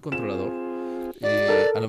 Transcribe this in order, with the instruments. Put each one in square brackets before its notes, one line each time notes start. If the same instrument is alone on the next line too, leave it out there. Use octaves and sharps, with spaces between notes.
[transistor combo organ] C4 F4 G#4 [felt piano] E7
[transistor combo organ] D#4 F#4 [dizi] D5
[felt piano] A4 A#4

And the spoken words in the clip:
controlador. Eh, a lo